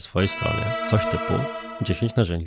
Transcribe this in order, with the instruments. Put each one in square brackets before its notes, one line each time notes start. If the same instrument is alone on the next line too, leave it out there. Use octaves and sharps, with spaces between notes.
[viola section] A#3 E5 [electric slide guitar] E4